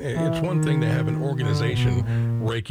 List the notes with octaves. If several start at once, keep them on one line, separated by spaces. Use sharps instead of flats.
E3
D#3
D3
B2
A#2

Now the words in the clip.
it's one thing to have an organization rake